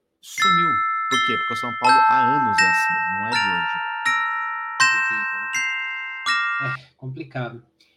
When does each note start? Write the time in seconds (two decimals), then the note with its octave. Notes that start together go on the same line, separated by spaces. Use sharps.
0.38 E6 A6 C7
1.11 E6 A6 C7 G7
1.85 A5 E6 G6
2.58 G6 A#6 E7
3.32 A#5 F6 A6 D7 F7
4.06 E6 A#6 D7
4.80 C6 G6 A#6 E7
5.53 G6 C7 F7
6.26 D6 F6 A#6 E7